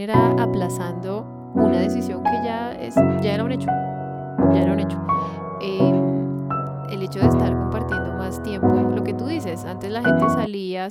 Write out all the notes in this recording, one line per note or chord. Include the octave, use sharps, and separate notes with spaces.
B2 F#3 C#4 E4 B5
F#2 F#3 B3 E4
G#5
F#2 C#3 F#3 E4 E5
F#5
F#2 E3 C#4
C#6
C#3 F#3 C#4 E4
E6
E2 B2 B3 E4
F#6
G#2 F#3 B3
F#2 E3 B3 E4 F#6
C#6